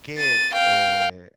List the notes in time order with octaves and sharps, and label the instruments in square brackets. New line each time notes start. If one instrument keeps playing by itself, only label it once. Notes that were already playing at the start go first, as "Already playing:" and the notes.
[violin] A6 D#7
F5 G5